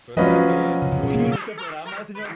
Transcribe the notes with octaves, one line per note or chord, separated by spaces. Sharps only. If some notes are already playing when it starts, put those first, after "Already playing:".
F3 F#3 C#4 F4 B4 D#5
C#3
C#3
B2
A#3